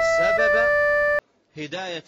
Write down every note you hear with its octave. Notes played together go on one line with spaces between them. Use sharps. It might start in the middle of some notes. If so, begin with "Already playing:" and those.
Already playing: E5
D5